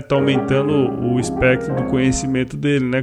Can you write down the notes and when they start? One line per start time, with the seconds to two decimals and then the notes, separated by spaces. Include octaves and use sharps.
0.14 A#4
0.18 G#2 G3 C#4 G#4
0.35 G4
0.52 G#4
0.69 G#2 G3 C#4 G#4
0.85 G4
1.02 F4
1.18 C#2 C#3 F3 C4 D#4 G4
1.36 G4
1.52 A#4
1.69 C#2 C#3 F3 C4 D#4 C5
1.77 C#5